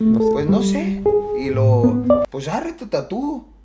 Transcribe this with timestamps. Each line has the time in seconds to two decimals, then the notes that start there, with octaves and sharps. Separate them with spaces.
0.01 A3
0.20 A4
0.49 G3
1.06 G#4
1.54 A2
1.84 B3
2.10 D5